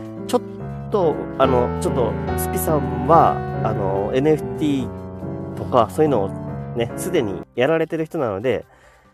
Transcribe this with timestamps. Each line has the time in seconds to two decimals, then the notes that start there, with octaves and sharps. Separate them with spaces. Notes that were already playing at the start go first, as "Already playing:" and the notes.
Already playing: A2
0.17 G3
0.60 C#2
1.02 C#3 E3
1.43 E2 A4
1.86 C#3 G3
2.27 E2 F#4
2.69 D3 G3
3.12 C#2 F#4
3.53 C#3 G3
3.95 C#2 G4
4.37 B2 G3
4.79 F#2
5.21 C#3 E3 G3
5.64 F#2
6.05 D3 A3
6.47 C#2
6.89 C#3 E3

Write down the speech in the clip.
ちょっ と、あの、ちょっと、スピさんは、あの、NFT とか、そういうのをね、すでにやられてる人なので、